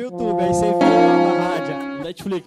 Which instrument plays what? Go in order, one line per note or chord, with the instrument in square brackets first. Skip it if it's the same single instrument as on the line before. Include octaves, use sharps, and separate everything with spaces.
[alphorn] F3
[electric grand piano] C#4 [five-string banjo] D#4 F5 G5